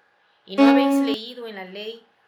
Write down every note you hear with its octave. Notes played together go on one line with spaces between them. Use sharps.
C#4